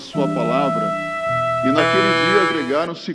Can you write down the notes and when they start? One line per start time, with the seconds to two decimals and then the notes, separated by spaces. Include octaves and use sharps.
0.15 E3 G3 D4 E5
1.26 E2 B2
1.78 E3